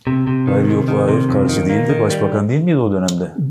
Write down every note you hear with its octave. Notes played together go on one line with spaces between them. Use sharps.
C3
C3
D#3
C3
D#3
C3
F2
D#3
A#3
D#3
G3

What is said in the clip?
Hayır yok hayır karşı değildi. Başbakan değil miydi o dönemde?